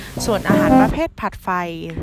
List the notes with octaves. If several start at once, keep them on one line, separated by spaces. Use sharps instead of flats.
B1
F2 B2 E3 G#3 D4
C4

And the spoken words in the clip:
ส่วนอาหารประเภทผัดไฟ